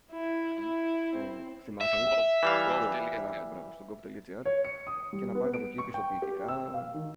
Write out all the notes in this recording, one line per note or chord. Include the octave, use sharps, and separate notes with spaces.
E4
E4
C4
E5
E3 G3 F5
C#5
C#7
D#6
G3
B3
D7
C#6
G5
G4
E6
F5
D#3